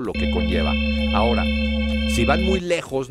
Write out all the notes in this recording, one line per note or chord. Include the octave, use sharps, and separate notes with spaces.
C#2 A3 C5